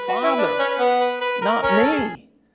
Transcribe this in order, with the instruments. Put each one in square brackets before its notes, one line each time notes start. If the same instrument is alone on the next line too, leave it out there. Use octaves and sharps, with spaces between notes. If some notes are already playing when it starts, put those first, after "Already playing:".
Already playing: [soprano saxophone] B4
[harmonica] F#4
E4
D4
C#4
B3
[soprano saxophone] B4
B4
A#4
[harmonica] C#4 [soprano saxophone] A#4
[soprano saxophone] A4
G#4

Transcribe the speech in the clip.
Father, not me.